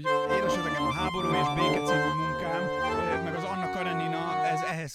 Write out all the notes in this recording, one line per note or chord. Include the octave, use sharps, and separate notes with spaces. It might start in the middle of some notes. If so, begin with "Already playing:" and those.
D3 C5 C6
D#2
C5 C6
D3
C6
D5 D6
D#2
D#2 C6
D#2 D6
C6
D#2
D6
D3 C6
D#2 D6
D3 C6
D6
D#2
C5 C6
D#2
D#2
D3
D#2
D#2
G5
F#2 A4 A5
F#2
G4 G5
D#3
F#4 F#5
F#2
F#2
F#2
D#3
F#2
D#3